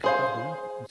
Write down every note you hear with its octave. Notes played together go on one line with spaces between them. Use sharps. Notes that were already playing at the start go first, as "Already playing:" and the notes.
G#4 C5 F5